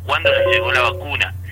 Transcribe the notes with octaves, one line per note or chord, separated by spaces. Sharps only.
C#5
C5
C#5
F#4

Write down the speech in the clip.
¿Cuándo les llegó la vacuna?